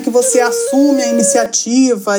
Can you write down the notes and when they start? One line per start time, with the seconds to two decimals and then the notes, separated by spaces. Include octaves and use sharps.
0.22 C5
0.31 A#4
0.40 A4
0.48 A#4
0.67 C#5